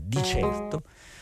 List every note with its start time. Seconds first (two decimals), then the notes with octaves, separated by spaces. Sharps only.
0.16 F#3
0.43 G#3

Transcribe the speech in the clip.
Di certo